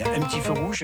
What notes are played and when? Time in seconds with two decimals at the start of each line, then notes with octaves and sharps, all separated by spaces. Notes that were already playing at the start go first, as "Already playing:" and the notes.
0.05 A#3
0.22 C4
0.33 A#3
0.44 G#3
0.55 A#3